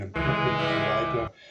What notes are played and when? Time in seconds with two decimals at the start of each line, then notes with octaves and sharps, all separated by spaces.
0.16 C#2 E3 G#3
0.59 E3 G3 E4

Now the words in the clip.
an Puppen und so weiter,